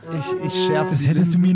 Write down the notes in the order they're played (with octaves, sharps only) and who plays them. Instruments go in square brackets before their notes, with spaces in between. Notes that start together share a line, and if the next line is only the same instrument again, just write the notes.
[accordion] E3
C#4
F#4
F#3
F#3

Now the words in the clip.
Ich, ich schärfe Das hättest du Linse.